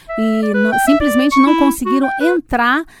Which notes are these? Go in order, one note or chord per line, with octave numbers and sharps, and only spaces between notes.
E5
D5
B4
G5
E5
D5
C#6
E4
F#4
G5
B4